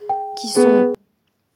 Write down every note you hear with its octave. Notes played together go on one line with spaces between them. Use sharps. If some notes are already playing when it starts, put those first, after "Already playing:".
Already playing: G#4
G5
B3 G#4